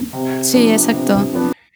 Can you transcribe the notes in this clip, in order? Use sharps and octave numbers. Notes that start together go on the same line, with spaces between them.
C3
F3 B3 D4
C3
F3 B3 D4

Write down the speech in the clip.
sí. exacto.